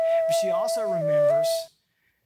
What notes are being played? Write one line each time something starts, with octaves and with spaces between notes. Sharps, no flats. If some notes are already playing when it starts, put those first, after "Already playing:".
Already playing: E5
D5
E5